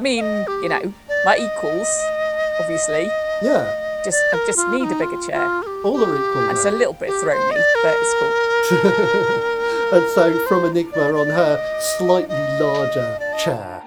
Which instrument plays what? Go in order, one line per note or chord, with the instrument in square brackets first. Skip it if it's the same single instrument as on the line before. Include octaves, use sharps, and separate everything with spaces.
[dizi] F5
D#5
G4
D5
D#5
D5
A#4
F4
F4
D#4
F4
F4
A#4
G4
G4
G4
D5
C5
D#5
D5
A#4
C5
D5
D5
D#5
D#5
D5
D#5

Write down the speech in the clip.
mean, you know, my equals, obviously. Yeah, Just I just need a bigger chair. all are equal. It's a little bit throny, but it's cool. and so from Enigma on her slightly larger chair.